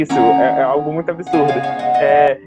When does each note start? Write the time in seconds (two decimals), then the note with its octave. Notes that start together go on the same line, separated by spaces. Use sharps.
0.09 D#3 A#3 C#4 F#5 A#5
1.27 F#5
1.32 C#3 G#3 B3 D#4 F5 G#5
1.48 C#5 F5
1.63 C#5 F5
1.79 D#5 F#5
1.94 D#5 F#5